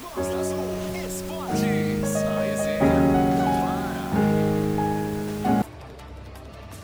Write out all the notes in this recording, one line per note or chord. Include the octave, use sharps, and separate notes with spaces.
F#2 F#3 C#4 C#5
D#5
D#5
G#2 D#3 A#3 D#4 F#5
C#5
D#5
D#5
C#5
D#5
D#2 C#3 F#3 C#4 D#5
F#5
F#5
G#5
G#2 D#3 G#3
G#5
A#2 G#3 C#4 F#5